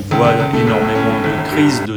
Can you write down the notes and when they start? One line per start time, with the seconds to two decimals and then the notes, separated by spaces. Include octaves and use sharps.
0.11 C#2
0.25 C#2
0.40 C#2
0.53 A3
0.67 B1
0.82 A2
0.95 C#4
1.10 A2
1.24 G1
1.38 G1
1.52 G2